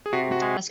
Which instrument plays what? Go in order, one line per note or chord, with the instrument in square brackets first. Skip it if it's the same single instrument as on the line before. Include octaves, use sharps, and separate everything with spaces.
[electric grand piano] G#4
[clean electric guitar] C3 [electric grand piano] F#4
[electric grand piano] F#4
[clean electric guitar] G#3